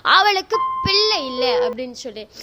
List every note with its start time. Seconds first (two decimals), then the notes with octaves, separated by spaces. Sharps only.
0.54 C6
1.38 B4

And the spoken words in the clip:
அவளுக்கு பிள்ளை இல்லை அப்படின்னு சொல்லி.